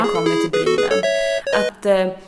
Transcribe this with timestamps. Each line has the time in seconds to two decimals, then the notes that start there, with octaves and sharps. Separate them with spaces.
0.04 G#4
0.15 A4
0.26 E4 G#4
0.54 G#4 B4
0.66 F#4 A4
0.78 G#4 B4
0.91 A4 C#5
1.03 C#5 E5
1.46 C#5
1.53 B4 D#5